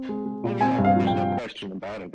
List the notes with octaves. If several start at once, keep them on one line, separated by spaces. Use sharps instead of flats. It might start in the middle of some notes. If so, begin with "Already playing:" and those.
Already playing: C4
G#3
G#3
A#2
C4 G#5
G2
F5
F3
G5
G2